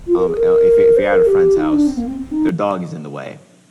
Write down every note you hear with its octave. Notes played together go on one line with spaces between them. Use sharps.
F4
A#4
G#4
A#4
C5
A#4
G4
D#4
D4
C4
A#3
C4
C4
D#4